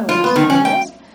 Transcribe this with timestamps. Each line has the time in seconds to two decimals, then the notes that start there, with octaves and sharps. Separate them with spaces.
0.09 F4
0.24 B3
0.36 D#3
0.50 C#4
0.65 G5